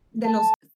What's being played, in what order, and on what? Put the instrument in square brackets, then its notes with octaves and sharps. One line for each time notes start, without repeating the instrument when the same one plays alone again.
[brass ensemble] A3 A5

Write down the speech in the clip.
De los